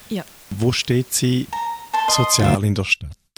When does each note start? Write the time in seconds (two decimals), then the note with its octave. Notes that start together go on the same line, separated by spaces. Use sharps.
1.53 A#5
1.93 A5 C6
2.08 D#5 C6
2.40 D2 G#2 F4 E5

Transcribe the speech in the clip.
Ja. Wo steht sie sozial in der Stadt?